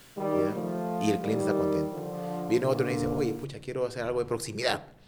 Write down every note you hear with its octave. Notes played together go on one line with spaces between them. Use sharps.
D#3 G3
F3 A3
D#3 G3
D3 F3
A#2 D3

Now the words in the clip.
¿ya? Y el cliente está contento. Viene otro y dice, oye, pucha, quiero hacer algo de proximidad.